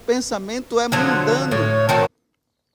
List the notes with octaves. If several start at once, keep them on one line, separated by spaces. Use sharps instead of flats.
D3 F3 F#3
A2 C#5
D#3 C4 F#4 A5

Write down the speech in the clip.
pensamento é mundano.